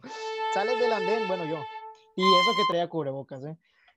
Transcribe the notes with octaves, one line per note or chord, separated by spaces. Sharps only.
A4
C6